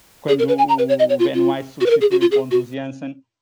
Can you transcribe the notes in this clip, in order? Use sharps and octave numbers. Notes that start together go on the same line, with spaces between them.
G#4
A#4
B4
G#5
A#5
B4
C#5
D#5
C#5
F4
F4
F#4
B4
A#4
G#4
F#4
F4
G#4
F#4